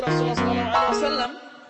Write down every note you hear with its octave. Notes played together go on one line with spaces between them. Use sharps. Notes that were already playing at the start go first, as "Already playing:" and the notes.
D#3 F4
F#2 B3
E5 G#5 A#5 C6 C#6 E6
A#3 G#4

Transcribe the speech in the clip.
Rasulullah Sallallahu Alaihi Wasallam.